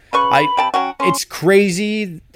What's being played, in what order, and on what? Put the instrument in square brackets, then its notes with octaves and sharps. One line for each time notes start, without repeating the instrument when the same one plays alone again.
[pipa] C#3 B4 C#6 [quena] B5
[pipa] C3 G5 A5
[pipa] F#3 C#4 F#4 [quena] G5
[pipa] C#4 [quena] C6